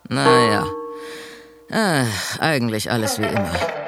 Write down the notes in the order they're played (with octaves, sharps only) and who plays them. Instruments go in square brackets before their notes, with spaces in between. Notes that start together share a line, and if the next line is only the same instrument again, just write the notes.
[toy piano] D4 D#4 A#4 C#6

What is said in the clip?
Naja, äh, eigentlich alles wie immer.